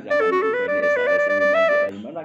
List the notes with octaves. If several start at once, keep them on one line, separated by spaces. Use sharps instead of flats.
D5
A4
F#4
A4
B4
D5
D5
B4
D5
D5
D5
D5
E5
D5